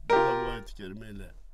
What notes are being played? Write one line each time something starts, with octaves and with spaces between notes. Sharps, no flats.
F4 G4 A#4